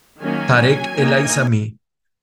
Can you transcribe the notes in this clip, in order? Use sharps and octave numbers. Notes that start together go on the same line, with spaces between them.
D#3 F#3 A#3 C#4 G#5
F#3 C#4
D#3 A#3 D#4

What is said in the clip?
Tarek El Aizami,